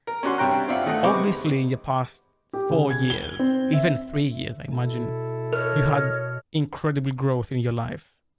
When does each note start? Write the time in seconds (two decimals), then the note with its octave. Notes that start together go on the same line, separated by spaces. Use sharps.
0.07 A#4
0.23 C#4 D4 F#4 C6
0.38 G2 C3 C#5 G5 A#5 F#6
0.68 C4 D4 F4 E5 F#5
0.86 D#3 A3 D#4 D#5 F#5
1.03 C3 G#3 B4 C5 C#6 D6
2.53 G4
2.70 C#3
2.90 G#6
3.10 G7
3.39 C4
3.73 E5
4.70 B2 E4 A4
5.53 A#4 C#5 D#5 F6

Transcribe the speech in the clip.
obviously in your past four years, even three years, I imagine, you had incredible growth in your life